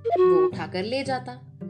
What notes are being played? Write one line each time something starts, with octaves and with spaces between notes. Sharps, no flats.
A#4
F5
F#4